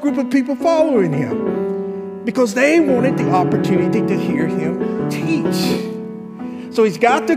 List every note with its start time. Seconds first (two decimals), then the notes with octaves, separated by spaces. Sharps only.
0.08 B3
0.60 C#4
0.77 C#4
0.95 B3
1.13 B3
1.30 A3
1.38 G3
1.46 F#3
1.54 G3
2.77 G3
2.88 F#3
2.97 D3
3.05 E3
3.19 C#3
3.23 D3
3.41 D3
3.52 F#3
3.58 E3
3.69 E3
3.76 F#3
3.94 A3
4.11 B3
4.29 B3
4.40 F#3
4.46 G3
4.63 B3
4.80 A3
4.99 D3
5.22 E3
5.45 F#3
5.63 B3
5.69 A3
6.39 B3
7.09 A3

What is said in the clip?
group of people following him because they wanted the opportunity to hear him teach. So he's got the